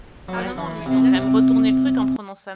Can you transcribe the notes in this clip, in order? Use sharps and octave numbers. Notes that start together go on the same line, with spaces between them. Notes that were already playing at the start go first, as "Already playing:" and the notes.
F#3
E3
C3
C3